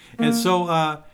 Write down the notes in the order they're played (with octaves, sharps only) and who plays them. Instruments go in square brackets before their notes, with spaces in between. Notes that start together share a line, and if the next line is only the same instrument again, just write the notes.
[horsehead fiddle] A#3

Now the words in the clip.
And so, uh,